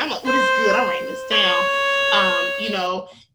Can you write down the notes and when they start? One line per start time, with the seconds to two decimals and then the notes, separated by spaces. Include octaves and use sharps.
0.25 C5
1.31 C#5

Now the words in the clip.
I'm like, oh, this is good. I'm writing this down. Um, you know,